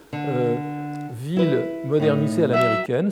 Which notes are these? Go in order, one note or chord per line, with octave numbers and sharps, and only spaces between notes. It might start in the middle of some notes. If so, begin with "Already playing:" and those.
D3
E4 B4
A2 D#4
F#3 E5